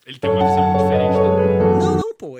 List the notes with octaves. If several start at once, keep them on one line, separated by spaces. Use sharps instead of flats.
F#2 A4 C#5
F#2 F#5 A5
F#2 F#5 A5
C#3 A4 C#5
F#2 B4 D#5
F#2
A4 C#5
G#3
G#4 B4
F#2
E2 F#4 A4
D#3